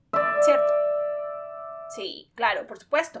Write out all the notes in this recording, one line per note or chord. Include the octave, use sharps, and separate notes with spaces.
D5 E5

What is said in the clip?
¿Cierto? Sí, claro, por supuesto.